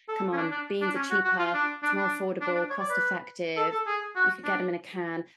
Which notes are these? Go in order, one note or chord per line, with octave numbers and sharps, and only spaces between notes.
A4
C#4
D4
D4
D4
C#4
F#4
F#4
F4
D4
D4
D4
D4
D4
C#5
D5
B4
A4
A4
G#4
F#4
D4